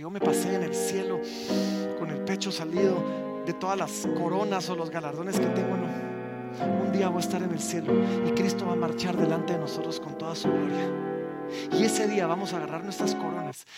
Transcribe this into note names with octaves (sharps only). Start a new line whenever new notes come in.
F#3 A#3 D4 G4
G3 B3 D#4
D#3 G#3 C4
D#3 F#3 B3
B2 F#3 A3 C4
A2 E3 G3 C4 F4
A#2 G3 A#3
D#3 G#3 B3 E4 G4
D3 F#3 B3 E4 G4
E3 A3 C#4 F#4
G#3 C#4 F#4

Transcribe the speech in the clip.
yo me pase en el cielo con el pecho salido de todas las coronas o los galardones que tengo, no. Un día voy a estar en el cielo y Cristo va a marchar delante de nosotros con toda su gloria. Y ese día vamos a agarrar nuestras coronas,